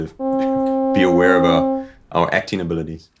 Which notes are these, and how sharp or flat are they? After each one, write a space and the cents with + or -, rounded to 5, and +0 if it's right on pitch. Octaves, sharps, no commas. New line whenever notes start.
C4 +35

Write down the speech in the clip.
of be aware of our our acting abilities.